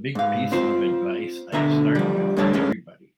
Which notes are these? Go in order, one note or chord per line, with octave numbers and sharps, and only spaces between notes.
G#2 F5
C4 F4 C5
D2 B2 D3 E5 A#5
F3 G3
A2 D3 G3 C#5 A5
F2 G#3 C#4